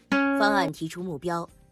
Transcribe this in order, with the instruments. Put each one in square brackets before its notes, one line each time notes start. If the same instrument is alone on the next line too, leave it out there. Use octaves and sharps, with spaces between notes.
[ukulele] C#4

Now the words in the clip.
方案提出目标：